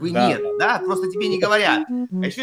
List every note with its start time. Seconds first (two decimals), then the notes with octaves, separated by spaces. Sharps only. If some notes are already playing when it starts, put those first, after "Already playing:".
0.14 B3
0.36 G#4
0.79 F#4
1.14 G#4
1.23 F#4
1.45 G#4
1.66 D#4
1.89 B3
2.11 F#3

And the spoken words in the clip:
бы да, нет, да. да, просто тебе не говорят. А еще